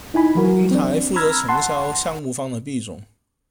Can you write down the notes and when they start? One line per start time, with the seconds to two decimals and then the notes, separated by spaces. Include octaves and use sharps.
0.14 D#4 E4 G#5 B5
0.35 E3 F#3 F#4 A#4
0.71 C4 D4
1.16 A#5 B5 E6 F6 G#6
1.48 F#5 A5 C6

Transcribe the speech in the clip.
平台负责承销项目方的币种，